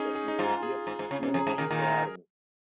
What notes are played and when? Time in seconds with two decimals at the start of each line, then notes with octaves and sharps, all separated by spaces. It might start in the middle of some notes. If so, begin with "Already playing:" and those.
Already playing: C#4 D#4 G#4
0.15 G#4
0.28 D#4
0.39 G#2 F4
0.63 G#4
0.87 G#2
0.99 G#2
1.11 C#3
1.23 G#2
1.34 F2 G#4
1.47 G#2
1.58 A#2 D#3 A#4
1.71 A#2 D#3
1.82 A#4